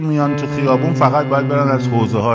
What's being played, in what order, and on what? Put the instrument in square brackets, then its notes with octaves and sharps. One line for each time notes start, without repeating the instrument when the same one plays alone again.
[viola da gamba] D3
C3
C3
B2